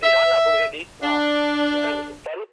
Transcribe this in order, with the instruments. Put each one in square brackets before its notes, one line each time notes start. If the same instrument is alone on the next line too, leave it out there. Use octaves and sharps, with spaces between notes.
[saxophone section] E5
D4